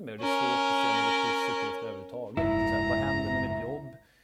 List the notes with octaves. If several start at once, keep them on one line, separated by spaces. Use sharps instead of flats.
C#4 A#4
F#1 C#2 G#2 E4 E5 A#5